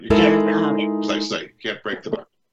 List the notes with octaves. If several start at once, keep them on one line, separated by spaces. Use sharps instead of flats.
G#3 D#4 E4 A4 A#4